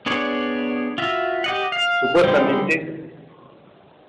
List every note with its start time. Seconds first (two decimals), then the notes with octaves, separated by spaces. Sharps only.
0.06 B3 D4 G#4 C#5 D5
0.98 F4 F#4 E5
1.44 G4 D#5 F#5
1.72 F5
2.23 D3 G3 G#3 G5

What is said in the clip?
Supuestamente,